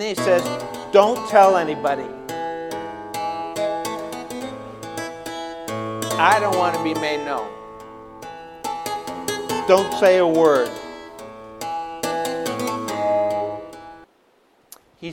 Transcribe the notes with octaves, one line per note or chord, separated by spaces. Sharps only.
B2 E4
C4
D4
E2
B3
F2 B3
A3
G#3
F2 A3
C3
E3
G#2
E3
E3 G#3
A3
G#2
B3
B3
A2 C4
E3
E4
E3 E4
A2
E4
A2 F4
G#4
E3 A4
A4
E3 A4
A2
F2
E3
E3 A4
G#4
F2
G#4
E2 A4
G#4
B2
F4
B2 F4
E4
D4
E4
E2
A2
E3
E3 D4
C4
A2 B3
B3
A3
G#2 G#3
E3
E3